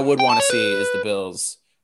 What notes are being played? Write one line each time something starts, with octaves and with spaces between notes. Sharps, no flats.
G5
A5
C#5
B4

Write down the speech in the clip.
would want to see is the Bills